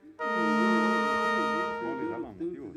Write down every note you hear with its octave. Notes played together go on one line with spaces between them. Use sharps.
A3 A#4 D#5